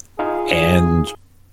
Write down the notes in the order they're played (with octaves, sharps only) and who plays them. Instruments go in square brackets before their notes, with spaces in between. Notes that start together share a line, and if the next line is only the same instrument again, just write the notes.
[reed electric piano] D#4 F4 F5 [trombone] G#4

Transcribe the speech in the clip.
And